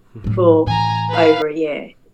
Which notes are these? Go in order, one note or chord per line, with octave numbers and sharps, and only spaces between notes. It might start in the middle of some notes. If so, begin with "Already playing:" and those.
A2 F#3
A2 E3 G#5 A#5
B4 F5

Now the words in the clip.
mm-hmm. for over a year.